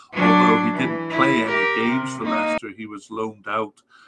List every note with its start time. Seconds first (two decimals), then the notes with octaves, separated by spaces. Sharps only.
0.12 F#3 D4
0.73 E3
1.10 E4
1.46 G4 A#4
1.89 C3
2.21 A#3 D#4